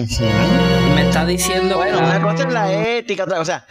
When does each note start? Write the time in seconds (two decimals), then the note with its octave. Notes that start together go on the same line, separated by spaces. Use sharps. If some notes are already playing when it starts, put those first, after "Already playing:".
0.18 C2 F3 A#4 C#5 F#6
1.42 F#4
1.91 E3